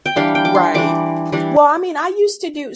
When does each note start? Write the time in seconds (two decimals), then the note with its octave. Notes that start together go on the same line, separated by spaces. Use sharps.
0.06 G5
0.16 E3 G3 D4 F5
0.35 G5
0.45 D6
0.55 C6
0.74 E3 G3 D4 D6
1.32 E3 G3 D4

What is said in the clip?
Right. Well, I mean, I used to do.